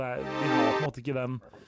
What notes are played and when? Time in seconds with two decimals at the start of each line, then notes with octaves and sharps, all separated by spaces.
0.15 C4 D#4 G4 A4 D#5 A5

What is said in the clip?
Er, de har på en måte ikke den